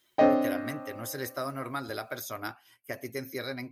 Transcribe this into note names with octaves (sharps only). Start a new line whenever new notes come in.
C4 D4 C#5 D#5 G5